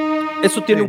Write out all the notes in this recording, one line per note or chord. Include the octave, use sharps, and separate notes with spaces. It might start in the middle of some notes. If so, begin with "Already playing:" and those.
Already playing: D#4